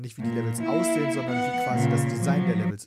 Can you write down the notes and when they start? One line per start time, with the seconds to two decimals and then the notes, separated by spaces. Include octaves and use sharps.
0.20 A#2
0.62 A#3 E4
1.29 B3 F#5
1.71 A#2 C#3
2.16 F3 F#3